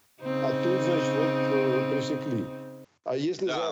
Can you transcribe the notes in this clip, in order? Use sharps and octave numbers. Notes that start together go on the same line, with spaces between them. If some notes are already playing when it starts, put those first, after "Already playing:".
C#3 C4 D#4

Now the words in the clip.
А тут, значит, вот э, пресекли. А если да.